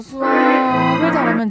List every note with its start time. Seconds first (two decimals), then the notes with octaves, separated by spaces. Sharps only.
0.19 C4 D4 D#4 F4 A4 B4
0.65 A2 E3 C5 B5 D#6
0.97 F3 A#3 C#4 D#4 E4